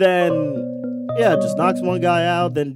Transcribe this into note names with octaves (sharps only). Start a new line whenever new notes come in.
C#5
B2 C5 D5
B3
B3
B2 D#5
D5
G3 C#5 D#5
B3
B2
B2
B2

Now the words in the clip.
then yeah, just knocks one guy out. Then